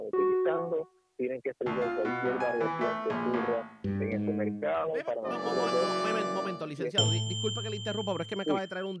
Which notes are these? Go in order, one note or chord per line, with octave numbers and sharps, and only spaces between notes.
F#4
D2
F4
B2
C2
G#5
E3
A3
A#1
A1
G2
G#2
F#1 F#2 E3 F#3 D5
A2 G7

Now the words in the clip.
utilizando, tienen que explicar cualquier variación que ocurra en ese mercado. Para nosotros momento, licenciado, di- disculpe que le interrumpa, pero es que me acaba de traer un